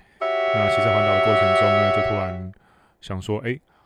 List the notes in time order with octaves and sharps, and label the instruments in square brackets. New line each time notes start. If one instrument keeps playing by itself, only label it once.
[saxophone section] F#4 G4 C#5 E5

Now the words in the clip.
那骑车环岛的过程中呢，就突然想说，哎、欸，